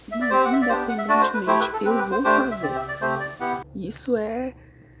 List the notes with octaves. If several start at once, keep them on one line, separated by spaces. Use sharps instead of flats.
E5
D5
C4 G4 C5
F#5
E5
D5
B3 D4 G4 C5
F#5
E5
A3 D4 F#4 D5
C5
B4
A3 E4 G4 C5
B4
A4
C4 G4 B4
B4
C5
A3 D4 G4 C5
E5
C4 G4 D5
E5
D5
A3 C4 G4 C5
D5
B3 E4 G4 F#5